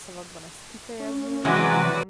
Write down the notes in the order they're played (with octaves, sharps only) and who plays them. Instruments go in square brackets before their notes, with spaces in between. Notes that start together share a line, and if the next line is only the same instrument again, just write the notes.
[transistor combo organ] C#4
[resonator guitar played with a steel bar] C3 F#3 G#3 [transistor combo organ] E3 [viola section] F#4 B4 D5